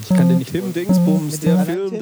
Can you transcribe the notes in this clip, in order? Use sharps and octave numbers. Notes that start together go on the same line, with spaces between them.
F#3
F3
F#3
F3
F#3
F3
F#3